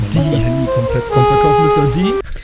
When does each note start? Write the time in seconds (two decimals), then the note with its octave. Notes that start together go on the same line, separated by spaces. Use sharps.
0.18 C#4
0.23 E4
0.44 E4
0.67 C5
0.81 C5
0.89 A#4
1.10 G#4
1.97 G4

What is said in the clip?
Man D. macht sein Handy komplett Was komfort. verkauft Mr. D?